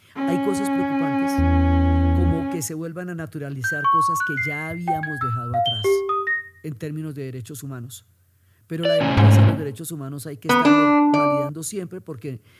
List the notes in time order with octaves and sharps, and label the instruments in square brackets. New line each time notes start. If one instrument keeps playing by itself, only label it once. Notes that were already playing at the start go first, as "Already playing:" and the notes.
[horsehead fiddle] C#4
[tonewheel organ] E2
[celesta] G6
C#6
F#6
C7
G5
G#6
E6
F5
G7
G4
D#6
A#6
[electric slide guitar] D5
A2 C3 C#4
[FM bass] G#2
[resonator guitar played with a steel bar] B3
D4
D5